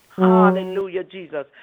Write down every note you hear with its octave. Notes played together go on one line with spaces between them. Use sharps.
F#3